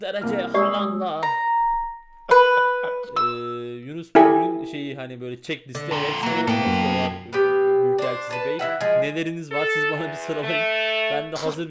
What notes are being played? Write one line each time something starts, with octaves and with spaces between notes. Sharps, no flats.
C2 A#3 F6
G#3 G4 C#5 D5 D#6 E6
A#5
B4
E6
E4 G4 A4 G#5
D3
F2 A#2
E3 F#3 A#3 F#4
A2 A#3 B3 A4 G5
F#2
B3 C4 G4
D4 C5
B4 A5
E3 E4 E5 F#5
F3 G#3
A4
E2
A3